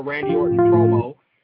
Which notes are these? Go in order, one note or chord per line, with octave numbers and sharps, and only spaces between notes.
G4
F3 F4
A2
F4
A2